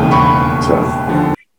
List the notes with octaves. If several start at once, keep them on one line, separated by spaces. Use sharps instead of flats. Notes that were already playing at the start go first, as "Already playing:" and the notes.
Already playing: E1 D#2 C#3 E3 G5
B5 C#6
D#2 D3 F3